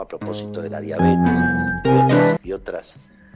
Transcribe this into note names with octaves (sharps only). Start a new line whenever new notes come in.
G#2
F2 G#5
C2 B3 G6
C3 A#4 G#5
E3 G#3 D4 B4 D#5